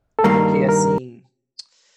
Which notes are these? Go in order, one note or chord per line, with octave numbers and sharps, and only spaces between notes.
A4
G2 D#3 G3 A#3 A#4
A#4